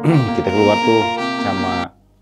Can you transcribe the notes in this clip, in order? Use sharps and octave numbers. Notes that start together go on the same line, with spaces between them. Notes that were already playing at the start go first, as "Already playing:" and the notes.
Already playing: D3 A#3
F4 G4
A#3
F4 A#4
A#3
A#3
F4
C3 G4
A#3
A#3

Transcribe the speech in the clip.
kita keluar tuh sama